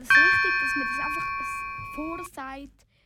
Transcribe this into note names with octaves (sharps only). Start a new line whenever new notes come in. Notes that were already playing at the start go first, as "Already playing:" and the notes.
C#6 G6 A6 D7